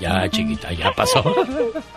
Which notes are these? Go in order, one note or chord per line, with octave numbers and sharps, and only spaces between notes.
G3
D#4
A3